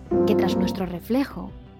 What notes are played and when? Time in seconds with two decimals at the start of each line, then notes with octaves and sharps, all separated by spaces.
0.11 G2 F3 C4 F4
0.31 F4
0.49 A#3